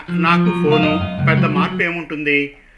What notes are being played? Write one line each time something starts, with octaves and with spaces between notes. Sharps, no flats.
F3
F3
F#3
C#2
F5
F#2 D#5
F#2
C#2
F#3
F#3